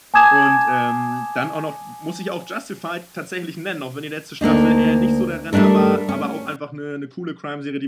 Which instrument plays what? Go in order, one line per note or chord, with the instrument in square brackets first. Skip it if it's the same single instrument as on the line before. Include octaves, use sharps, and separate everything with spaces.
[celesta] G#5 A5 D6 D#6 G#6 E7
[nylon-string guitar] D2 A#3 D4 D#4
G3 A3 C#4 D4 A#4
C#4